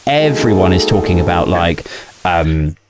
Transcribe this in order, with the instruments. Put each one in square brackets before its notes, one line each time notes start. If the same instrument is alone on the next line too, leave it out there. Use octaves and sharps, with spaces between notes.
[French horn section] G#3 A#3 D#4 F#4 G#4 A4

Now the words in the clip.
Everyone is talking about like, um,